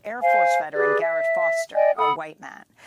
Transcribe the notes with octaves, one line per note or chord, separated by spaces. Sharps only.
C5 F5 G#5
G4 G#4 B4 D5
E5
D5 D#5 G5 G#5
A4 F#5 B5 D#6